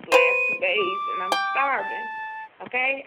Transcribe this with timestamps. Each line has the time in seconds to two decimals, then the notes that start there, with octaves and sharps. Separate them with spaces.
0.12 B4 C5 D#7
0.78 D6
1.32 G5
1.77 A5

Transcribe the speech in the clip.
last two days, and I'm starving. Okay?